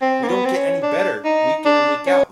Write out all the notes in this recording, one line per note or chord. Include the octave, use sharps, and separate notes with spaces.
C4
A#3
B3
C4
C#4
D4
D#4
D4
C#4